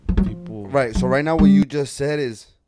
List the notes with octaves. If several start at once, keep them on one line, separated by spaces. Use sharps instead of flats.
F3
F#3
F3
F#3
G3